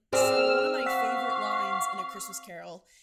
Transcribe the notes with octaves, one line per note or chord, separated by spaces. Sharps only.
C4 G#4 C5 D5 E6 F6
F5 F#5 C#6 E6 B6